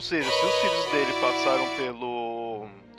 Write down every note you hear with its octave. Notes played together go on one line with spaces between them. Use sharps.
A#4 B4 C#5 D#5 B5
E4 F#4 D5